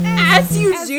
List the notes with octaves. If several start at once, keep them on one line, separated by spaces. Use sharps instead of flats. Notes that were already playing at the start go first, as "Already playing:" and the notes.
Already playing: F3
E3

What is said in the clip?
As you as do.